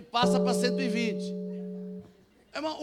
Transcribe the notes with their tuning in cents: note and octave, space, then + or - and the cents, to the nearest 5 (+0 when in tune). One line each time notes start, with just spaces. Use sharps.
F#3 +0 G#4 +35 D5 +0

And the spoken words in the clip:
passa para 120. Irmão,